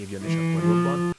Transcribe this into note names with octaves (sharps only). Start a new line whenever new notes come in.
E3
F3